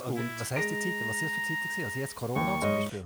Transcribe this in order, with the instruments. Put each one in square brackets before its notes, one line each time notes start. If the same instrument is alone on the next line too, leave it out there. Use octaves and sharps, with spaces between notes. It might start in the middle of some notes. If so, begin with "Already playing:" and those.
[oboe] E4
[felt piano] G#3 A#6 D7 [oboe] A#5
[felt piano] D#2 [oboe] C#6
[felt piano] G#2 C#5 D#5